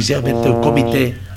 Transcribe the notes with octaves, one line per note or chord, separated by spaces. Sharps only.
A#2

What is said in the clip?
realmente el comité,